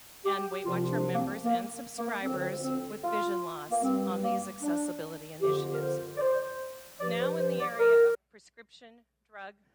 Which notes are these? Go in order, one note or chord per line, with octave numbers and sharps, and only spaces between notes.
G4
C2 C3 F3 F4
D4
A#3
C4
A#3
A#3
D2 D3 F3 C4
C4
F4
A#3
G2 G3 C4
A#3
D4
F2 D3 F3 G4
A#4
C5
D5
C5
G2 F3 D5
C5
C5
D5
A#4